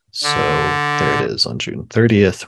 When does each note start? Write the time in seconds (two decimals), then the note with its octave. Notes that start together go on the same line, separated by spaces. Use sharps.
0.23 D3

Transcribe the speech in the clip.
So there it is on June 30th.